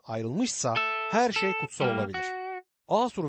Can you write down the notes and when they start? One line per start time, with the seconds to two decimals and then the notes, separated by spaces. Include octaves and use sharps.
0.76 A4 E5
1.36 A4
1.81 G3 A#3
2.14 F#4